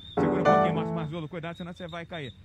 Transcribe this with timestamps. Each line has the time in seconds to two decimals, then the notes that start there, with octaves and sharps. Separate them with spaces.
0.17 E2 D3 G3 B3
0.45 G2 E3 A3 D5 F#5
0.75 E3 A3